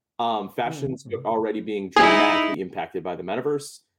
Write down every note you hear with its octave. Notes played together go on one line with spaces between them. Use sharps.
D#4 E4 G#4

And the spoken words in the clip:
Um, fashion's mm-hmm. already being dramatically impacted by the metaverse.